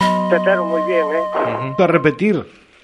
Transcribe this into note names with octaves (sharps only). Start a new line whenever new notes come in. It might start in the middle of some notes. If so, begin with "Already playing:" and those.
F#3 B3 D#5 B5 C6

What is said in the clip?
Trataron moi bien, eh? Uh -huh. A repetir,